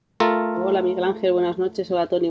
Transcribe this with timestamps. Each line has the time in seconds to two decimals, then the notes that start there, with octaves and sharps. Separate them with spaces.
0.20 A3 F4 A4 A#4